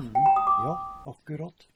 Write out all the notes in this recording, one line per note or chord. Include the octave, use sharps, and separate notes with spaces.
G5
A#5
D#6
D6